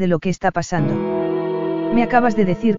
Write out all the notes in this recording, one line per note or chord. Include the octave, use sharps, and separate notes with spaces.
E3 G#3 E4 F#4 A#4
A4